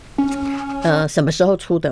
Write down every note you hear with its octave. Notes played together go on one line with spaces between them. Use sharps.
C#4